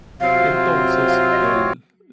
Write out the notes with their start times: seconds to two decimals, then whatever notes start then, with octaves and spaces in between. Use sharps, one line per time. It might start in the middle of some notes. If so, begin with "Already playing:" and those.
0.20 C3 F#3 C4 F4 F5
1.09 F5
1.20 F5
1.31 D#5
1.42 C#5